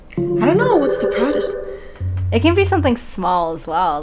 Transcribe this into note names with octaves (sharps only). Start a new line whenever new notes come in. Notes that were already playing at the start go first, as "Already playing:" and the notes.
D3 F#3 F4
G4 G#4 B4 C5 D5
F#2